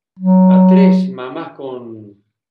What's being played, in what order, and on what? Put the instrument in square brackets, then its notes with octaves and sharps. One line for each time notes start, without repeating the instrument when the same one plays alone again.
[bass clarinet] F#3